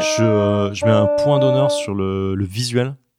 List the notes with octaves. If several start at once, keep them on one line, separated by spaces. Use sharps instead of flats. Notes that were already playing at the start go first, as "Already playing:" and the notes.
Already playing: D#4
D4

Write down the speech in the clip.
Je, euh, je mets un point d'honneur sur le, le visuel.